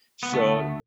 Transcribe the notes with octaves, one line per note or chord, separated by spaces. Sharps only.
B3
D2 A3